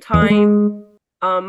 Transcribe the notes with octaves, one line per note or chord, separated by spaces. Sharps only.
E2
A3
G#3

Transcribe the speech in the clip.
time um